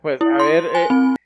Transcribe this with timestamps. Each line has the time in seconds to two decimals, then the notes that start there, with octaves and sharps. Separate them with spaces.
0.21 E4
0.40 C6
0.75 G#5
0.90 C4